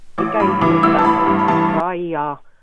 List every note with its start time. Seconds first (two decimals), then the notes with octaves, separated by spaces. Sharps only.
0.18 A1 D6
0.40 G2 B5
0.61 E3 D6
0.83 A1 E6
0.98 A5
1.04 A1 B5
1.26 G2
1.39 B5
1.48 E3 A5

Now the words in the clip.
ikäihmistä, Raijaa,